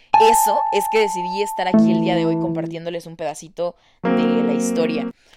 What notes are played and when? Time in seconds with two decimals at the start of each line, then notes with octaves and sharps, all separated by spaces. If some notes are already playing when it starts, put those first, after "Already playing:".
0.14 G#5 A5
1.74 E3 A3
4.03 F#3 A#3 C4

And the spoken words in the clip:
eso, es que decidí estar aquí el día de hoy compartiéndoles un pedacito de la historia